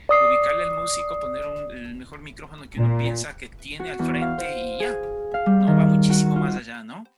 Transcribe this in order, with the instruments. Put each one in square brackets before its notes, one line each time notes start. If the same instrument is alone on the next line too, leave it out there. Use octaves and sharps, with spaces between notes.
[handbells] D5 D#6 C7
[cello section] A#2
[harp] F#4
E2
F5
C5
G#4
F5
G3
D#3
F#4
F4